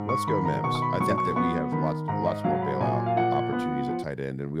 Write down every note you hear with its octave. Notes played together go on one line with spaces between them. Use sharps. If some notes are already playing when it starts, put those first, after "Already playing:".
Already playing: G#2
C#6
D#3 B5
A#5
B2 C#6
C#6
B5
F#3 C#6
C#6
B3 C#6
D#3 B5
G#2 A#5
D#5
F#3 F5
B5
A#2 G#5
F5
F3 F#5
B3
F3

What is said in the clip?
Let's go Mims. I think that we have lots lots more bailout opportunities at tight end, and we